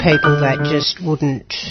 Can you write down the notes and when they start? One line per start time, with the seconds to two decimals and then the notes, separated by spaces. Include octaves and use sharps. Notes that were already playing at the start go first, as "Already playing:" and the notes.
0.12 G6
0.24 D3 D6 F#6
0.59 D3